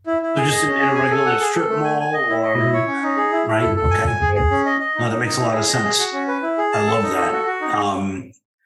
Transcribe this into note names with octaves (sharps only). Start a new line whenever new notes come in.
E4
E4
G#4
D#5
C#4
G#4
G#5
A4
F#5
G#4
A4
A3
G#5
G#5
D#5
E4
D#5
E4
C#5
C#4
D#4
G#4
E4
E4
A4
A4
G#5
G#5
G#4
G#4
C#4
D#5
D#5
D#4
D#4
D#4
E4
G#4
D#5
G#4
F#4
C#4
B4
E4
G#4
A5
A4
D#4
A4
F#4
F#4
D#4